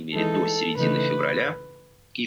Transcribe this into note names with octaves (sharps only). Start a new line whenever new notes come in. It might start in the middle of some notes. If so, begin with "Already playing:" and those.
E3 G#3 D#4 A4
C#3 E3 A3 D#4 B4